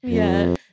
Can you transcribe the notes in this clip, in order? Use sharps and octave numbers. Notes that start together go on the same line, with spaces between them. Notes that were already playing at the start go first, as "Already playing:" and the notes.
F2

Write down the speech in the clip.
Yes.